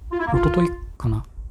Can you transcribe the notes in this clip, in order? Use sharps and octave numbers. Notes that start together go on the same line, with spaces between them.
F4
E4
A#3
F4